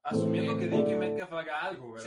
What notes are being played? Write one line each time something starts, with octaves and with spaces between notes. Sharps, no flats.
A2 E3 A3 C4
D3 A3 E4 A4 D5